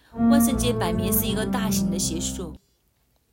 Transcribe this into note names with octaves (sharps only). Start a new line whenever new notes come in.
F1 E2 C3 A#3
A#1 A2 A3
G1 F2 C3
D2 C3 G3
F1 F2 C3
C2 C3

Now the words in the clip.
万圣节摆明是一个大型的邪术，